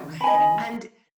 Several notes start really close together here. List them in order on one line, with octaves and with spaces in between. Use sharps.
B5 G#5 D#5